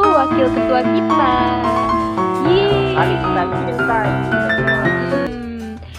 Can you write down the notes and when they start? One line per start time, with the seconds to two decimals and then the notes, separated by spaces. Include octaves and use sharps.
0.03 D#4 D#6
0.31 A2
0.57 A3
0.84 A2
1.10 D#4 C#6
1.38 A2
1.64 A3 C6
1.76 C#6
1.89 A2 C6
2.17 F#3 C#6
2.45 C2
2.70 C3
2.97 C2
3.24 F#3 D#6
3.52 C2
3.79 C3 F6
4.04 C2
4.32 A3 F#6
4.49 A6
4.58 C3
4.67 A6
4.85 F3 A#6
5.11 C#4